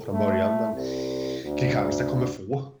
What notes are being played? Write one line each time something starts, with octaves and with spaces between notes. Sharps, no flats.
A3
C2
D2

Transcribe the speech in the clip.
från början. Men Kristianstad kommer få